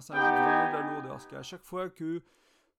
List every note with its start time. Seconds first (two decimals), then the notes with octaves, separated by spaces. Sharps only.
0.13 B3 D#4 G4 G5
0.45 G#5